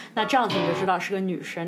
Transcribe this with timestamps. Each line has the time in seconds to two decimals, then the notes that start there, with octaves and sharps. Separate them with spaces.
0.18 D#5 C#6 F6
0.51 D3 F#3 D5 B5
0.68 D4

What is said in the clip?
那这样子你就知道是个女生。